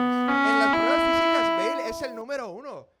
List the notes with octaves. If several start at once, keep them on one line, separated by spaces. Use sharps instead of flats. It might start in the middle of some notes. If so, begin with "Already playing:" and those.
Already playing: B3
C#4
E4